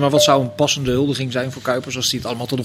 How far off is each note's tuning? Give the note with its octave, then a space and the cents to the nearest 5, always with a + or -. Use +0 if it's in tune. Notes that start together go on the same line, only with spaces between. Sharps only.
D5 +30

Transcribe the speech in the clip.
Maar wat zou een passende huldiging zijn voor Kuipers als hij het allemaal tot een